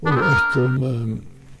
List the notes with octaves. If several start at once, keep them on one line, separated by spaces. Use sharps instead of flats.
D4
B3
C4
A#4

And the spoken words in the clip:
och ett om um,